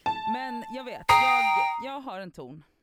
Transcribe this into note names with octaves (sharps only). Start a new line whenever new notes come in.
A5
G5 A#5 D#6 C7